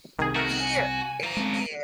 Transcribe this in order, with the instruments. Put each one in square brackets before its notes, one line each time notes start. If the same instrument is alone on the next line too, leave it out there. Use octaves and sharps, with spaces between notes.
[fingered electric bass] C2 C3 [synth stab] D#3 G#4
[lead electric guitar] D#3 [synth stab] A3 A#4 [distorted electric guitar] F#4
[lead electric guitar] G#5
[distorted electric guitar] G3 A#5
[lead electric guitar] C#3 A3 [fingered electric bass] G#3 C4